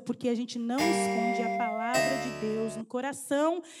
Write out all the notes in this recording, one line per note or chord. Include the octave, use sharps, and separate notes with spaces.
G3 A#3 F5 G#5
D2 D#5 E5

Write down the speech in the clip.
Porque a gente não esconde a palavra de Deus no coração